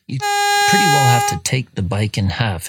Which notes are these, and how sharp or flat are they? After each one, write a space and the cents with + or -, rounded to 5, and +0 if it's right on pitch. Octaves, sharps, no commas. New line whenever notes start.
G#4 -30